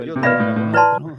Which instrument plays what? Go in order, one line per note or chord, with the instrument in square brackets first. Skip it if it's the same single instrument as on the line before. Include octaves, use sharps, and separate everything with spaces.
[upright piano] C3
[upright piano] B2 [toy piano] B4 D5 F5 B5
[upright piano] A2
A2
[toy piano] E4 B4 D5 A5 C6